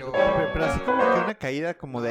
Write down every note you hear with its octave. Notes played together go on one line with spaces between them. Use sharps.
A2 E3 G3 C#5
F#3 A#3 C#4
B4
F#3 A#3 D#4 C5